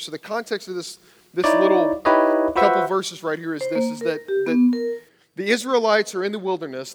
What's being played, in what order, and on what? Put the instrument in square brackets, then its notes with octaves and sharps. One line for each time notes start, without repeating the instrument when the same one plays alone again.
[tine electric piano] D#4 E4 C#5 D5
D#4 E4 G4 B4 C#5 D#5
F4 F#4 B4 C5 E5 F#5
[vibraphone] C5
A#3
A#4
G4
B3
A#4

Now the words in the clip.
So the context of this, this little couple verses right here is this is that, that the Israelites are in the wilderness.